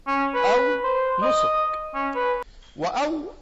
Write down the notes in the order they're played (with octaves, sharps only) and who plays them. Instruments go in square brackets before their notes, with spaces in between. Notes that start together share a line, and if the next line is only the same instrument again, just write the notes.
[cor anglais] C#4
B4
C5
D#5
C#4
B4